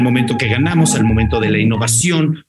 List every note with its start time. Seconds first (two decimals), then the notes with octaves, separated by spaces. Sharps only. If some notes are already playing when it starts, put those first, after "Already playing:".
Already playing: G#5
0.11 A#3
0.44 G#2
0.76 D#3 G#3 B3
1.09 D#2
1.43 D#3 G3
1.74 A#2 A#5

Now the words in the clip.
momento que ganamos, al momento de la innovación.